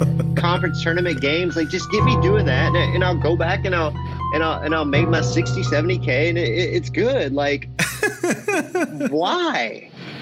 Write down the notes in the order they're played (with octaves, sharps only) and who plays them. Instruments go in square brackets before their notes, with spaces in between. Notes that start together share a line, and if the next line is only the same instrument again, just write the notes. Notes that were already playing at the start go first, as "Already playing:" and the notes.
Already playing: [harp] E1 E2 C3 E3
F6
F#6
F6
F#6
D6
C#6
F1 E2 C3 C6
C#6
C6
B5
A#5
A5
A5
A#5
B5
C6
B5
D6
C2 B2 F#3 A#3 C#4 D#6
E6
F6
D#6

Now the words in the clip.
conference tournament games. Like, just get me doing that, and, and I'll go back and I'll and I'll and I'll make my 60, 70 k, and it, it's good. Like, why?